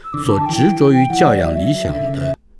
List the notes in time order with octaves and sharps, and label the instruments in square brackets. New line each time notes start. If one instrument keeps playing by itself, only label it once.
[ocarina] E6
[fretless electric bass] D3 [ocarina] D6
[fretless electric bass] D3
[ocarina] A5
[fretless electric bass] D3
[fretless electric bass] E3 [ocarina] G5
[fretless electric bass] E3 [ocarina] F#5
[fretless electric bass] F#3 [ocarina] D5
[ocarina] E5
[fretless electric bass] F#3
D3
C#3